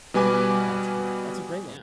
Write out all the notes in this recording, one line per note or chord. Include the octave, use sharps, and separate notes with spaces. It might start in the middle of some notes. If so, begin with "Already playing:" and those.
B2 G3 B4 G#5 D6